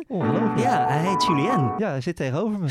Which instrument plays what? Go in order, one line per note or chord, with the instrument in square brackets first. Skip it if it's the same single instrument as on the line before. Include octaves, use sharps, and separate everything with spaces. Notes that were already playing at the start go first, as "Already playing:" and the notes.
[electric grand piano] B2 A3 D4 [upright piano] A5
[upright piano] A5
F#5
A5
B5
B5
C#6
C#6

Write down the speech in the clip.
Ongelooflijk. Ja, hij heet Julien. Ja, hij zit tegenover me.